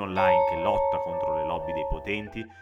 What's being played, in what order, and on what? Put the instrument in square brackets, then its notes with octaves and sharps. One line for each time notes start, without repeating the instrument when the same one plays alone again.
[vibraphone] C#5 A5 A#5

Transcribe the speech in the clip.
online che lotta contro le lobby dei potenti,